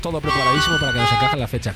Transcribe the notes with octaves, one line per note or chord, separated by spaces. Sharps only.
G4 C#6
F#6
G#4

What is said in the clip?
todo preparadísimo para que nos encaje en la fecha.